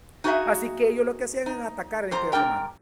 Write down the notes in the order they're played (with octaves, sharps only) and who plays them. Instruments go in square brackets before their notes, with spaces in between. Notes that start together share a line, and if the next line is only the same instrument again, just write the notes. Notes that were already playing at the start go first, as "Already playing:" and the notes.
[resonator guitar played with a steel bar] D#4 F#4 G#4 A#4 E5 F5
D#4
F2 C5 A#5
G#2 D4 A#4 G5 A#5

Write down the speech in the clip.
Así que ellos lo que hacían era atacar al imperio romano.